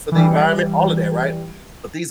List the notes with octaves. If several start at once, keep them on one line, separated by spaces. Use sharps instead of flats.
E3 G3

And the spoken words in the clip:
for the Right. environment, all of that, right? But these